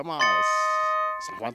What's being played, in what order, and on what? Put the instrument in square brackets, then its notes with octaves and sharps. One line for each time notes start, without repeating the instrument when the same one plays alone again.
[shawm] D#5 [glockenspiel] C6 A6 C#7